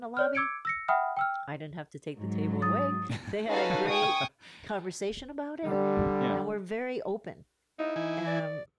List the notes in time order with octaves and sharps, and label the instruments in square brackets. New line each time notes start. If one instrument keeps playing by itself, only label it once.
[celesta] C#5 D5 F6
D6 E6 G#6 C#7 D7
E6 A#6 C#7
E5 F#5 G5 B5 D#6 F6
G5 E6 F6
[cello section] G#2 F#3
[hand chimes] D#6 A6
[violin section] C#4 D#4 F#4 A4 B4 F5
G5 G#5 C#6 D#6
[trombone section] D3 G3
[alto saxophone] D#4 [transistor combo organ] E4
[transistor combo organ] E3 E4 G#5
[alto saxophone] D5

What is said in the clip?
the lobby. I didn't have to take the table away. They had a great conversation about it, Yeah. and we're very open um,